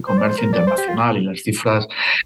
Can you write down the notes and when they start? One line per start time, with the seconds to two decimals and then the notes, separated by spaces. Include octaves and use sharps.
0.08 C5
0.18 D5
0.28 C5
0.38 A#4
0.53 D5
0.67 C5
0.78 G4
0.88 F4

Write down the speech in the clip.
comercio internacional y las cifras